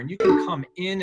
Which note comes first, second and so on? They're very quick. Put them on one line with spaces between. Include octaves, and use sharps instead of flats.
A4 F#4 D4